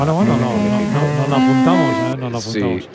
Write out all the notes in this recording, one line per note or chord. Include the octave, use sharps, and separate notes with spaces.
A#2
G#3
D3
C4
E4